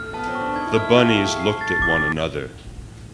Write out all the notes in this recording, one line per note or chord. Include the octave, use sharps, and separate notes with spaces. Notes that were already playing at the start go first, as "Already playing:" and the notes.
Already playing: A3 F6
B3 A5
C4
C#6
D4
D#4 G#6
E4
E4 F6
F4
G4 A5
G#4
A4 C#6
C7
A6
G4 D6